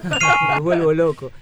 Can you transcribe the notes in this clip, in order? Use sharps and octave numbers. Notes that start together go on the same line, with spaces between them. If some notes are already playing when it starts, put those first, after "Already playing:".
F7
G#5 C#6 F6 C7 D#7